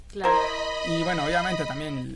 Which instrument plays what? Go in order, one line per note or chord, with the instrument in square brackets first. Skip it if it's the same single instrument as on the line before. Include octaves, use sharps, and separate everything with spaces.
[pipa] E4 A#4 C5 [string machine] D#5 B5